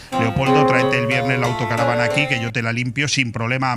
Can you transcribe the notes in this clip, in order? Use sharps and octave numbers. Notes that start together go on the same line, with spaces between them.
F3 C4
C#3 C4
C#3
F4
A3
D3 C#4
C4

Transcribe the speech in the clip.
Leopoldo, tráete el viernes la autocaravana aquí, que yo te la limpio sin problema a